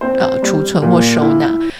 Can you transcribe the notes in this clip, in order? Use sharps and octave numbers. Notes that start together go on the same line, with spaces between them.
C4 C5
G3
A#2
E4